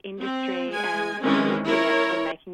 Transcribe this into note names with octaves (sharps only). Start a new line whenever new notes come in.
C4
G#3 G#5
D#3 E3 G#3 C4 C#4 E4
E4 A#4 C#5